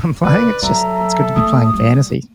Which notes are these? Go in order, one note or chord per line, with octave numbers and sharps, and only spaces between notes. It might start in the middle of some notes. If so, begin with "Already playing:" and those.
D3 B4 D5
F#3 A4 E5 A#5
A3 D#6
G3